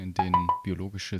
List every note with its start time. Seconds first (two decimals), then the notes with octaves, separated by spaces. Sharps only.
0.19 G#5
0.34 B5
0.49 B5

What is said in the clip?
in denen biologische